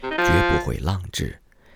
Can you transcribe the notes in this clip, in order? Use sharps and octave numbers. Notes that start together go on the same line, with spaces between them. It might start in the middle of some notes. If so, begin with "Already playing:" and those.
C3
D#4
F3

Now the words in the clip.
绝不会浪掷，